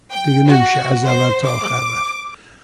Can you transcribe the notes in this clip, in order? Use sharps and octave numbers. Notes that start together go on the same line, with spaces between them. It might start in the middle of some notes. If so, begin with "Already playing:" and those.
G5
F#4
C5
D6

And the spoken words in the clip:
دیگه نمیشه از اول تا آخر رفت.